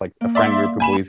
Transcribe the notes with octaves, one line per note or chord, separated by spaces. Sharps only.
A#3
D5 E5 C6
G#5 B5 E7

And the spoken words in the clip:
like a friend group who believes